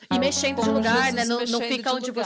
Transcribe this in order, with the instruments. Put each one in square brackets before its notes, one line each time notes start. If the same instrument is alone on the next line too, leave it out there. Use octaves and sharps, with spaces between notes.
[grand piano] F#2 [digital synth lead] F#3
[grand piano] C#4
[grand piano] F#2 [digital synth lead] A3
[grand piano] F#2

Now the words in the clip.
E mexendo de lugar, né? Não, não fica onde lugar.